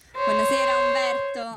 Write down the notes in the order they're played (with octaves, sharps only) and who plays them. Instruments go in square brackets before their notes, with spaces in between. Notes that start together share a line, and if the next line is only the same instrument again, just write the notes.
[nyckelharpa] C5 C#5